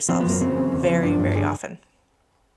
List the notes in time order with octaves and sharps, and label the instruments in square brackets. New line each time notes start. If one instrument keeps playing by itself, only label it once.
[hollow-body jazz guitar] F3 C4
B3
F#2 A#3
C#3 C4
E2
E2
F3
G2 D4
G2
D3 G#4